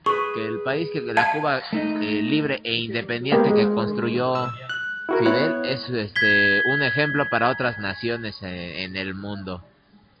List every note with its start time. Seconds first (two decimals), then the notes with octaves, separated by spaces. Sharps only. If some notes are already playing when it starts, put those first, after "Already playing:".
0.06 G#4 B4 C#6
1.17 F5 A5 G#6
1.73 A3 D#4 D#5
3.32 G#3 A#3 B3 G4 G#4
3.50 G#3
4.35 E6
4.70 F#6
5.09 E4 F#4 A#4
5.26 B3 E4 C#5 F#6
6.16 G#6 B6 G7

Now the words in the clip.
que el país que la Cuba eh, libre e independiente que construyó Fidel es este un ejemplo para otras naciones en el mundo.